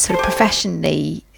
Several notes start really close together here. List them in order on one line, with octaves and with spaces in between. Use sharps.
A4 C5 G4 G#5